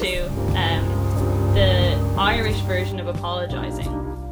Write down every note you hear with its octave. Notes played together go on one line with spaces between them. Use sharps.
C#2 G2